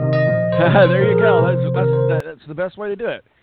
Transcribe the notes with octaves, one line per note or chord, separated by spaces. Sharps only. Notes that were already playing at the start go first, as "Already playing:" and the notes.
Already playing: C3 D#3 D#5
D#5
A#2 F3
C5
C3 F3 C#5
C5
A#2 F3 A#4
G#4
A#4
C3 F3 C5
C3 D#3 A#4
C5